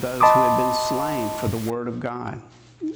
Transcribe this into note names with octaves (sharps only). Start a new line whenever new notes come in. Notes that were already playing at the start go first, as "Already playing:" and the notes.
D#5 A5 B5 C6 D6 D#6